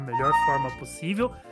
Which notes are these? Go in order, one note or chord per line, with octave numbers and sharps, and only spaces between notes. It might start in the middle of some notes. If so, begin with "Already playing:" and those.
A#5
D#6
A#5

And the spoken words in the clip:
melhor forma possível.